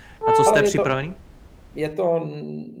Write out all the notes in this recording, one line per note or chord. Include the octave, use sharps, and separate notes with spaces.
A4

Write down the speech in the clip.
na co jste připravený? je to,